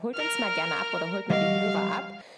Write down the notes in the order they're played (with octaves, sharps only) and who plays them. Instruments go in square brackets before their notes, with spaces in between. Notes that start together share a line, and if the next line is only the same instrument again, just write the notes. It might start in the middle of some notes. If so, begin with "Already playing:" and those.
[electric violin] A#4 F6
[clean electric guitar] F#3 G3 D#5 [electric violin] F5